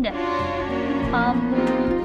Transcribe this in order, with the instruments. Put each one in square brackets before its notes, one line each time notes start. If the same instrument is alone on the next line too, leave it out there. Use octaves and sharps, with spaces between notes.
[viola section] D4 F#4 C#5 [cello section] F4
[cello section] F3 A#3 C#4
[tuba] C4 [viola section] D#4 F4 G4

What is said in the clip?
nggak? Um,